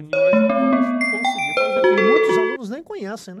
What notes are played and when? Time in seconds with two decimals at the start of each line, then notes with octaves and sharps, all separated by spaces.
0.13 C#5
0.33 A3
0.50 C4
0.73 B3
1.01 C7
1.25 G5
1.38 D7
1.57 C5
1.84 F#4
1.98 A4
2.16 A4
2.29 F#4